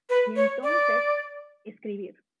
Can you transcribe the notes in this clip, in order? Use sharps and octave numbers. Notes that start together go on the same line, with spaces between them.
B4
C#5
D5